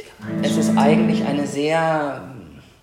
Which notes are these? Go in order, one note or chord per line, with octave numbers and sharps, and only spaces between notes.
A2 E3 G3 B3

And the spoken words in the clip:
es ist eigentlich eine sehr,